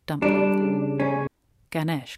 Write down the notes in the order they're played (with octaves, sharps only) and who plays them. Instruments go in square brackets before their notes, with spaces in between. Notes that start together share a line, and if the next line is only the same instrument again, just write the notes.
[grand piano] G3 [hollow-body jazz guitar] D4
[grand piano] C#3
[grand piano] C#3 [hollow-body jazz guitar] C#4